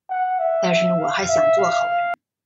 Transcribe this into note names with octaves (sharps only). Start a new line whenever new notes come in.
F#5
E5
E5
F5
E5
F5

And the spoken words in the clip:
但是呢，我还想做好人，